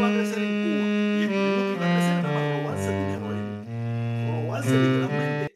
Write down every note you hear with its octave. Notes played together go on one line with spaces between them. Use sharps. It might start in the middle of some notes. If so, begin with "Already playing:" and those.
Already playing: G#3
G#3
G3
F3
D3
G2
G#2
A#2
C3
D3